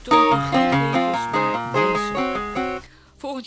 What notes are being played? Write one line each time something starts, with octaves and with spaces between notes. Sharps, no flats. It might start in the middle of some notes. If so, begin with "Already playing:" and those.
D#4 A#4 C#5
C#3
F3 C4 F4
C#3
F3 C4 F4
A#2
G#3 D#4 G#4 C5
A#2
G#3 D#4 G#4 C5
G#3
C4 F#4 C#5
G#3
C4 F#4 C#5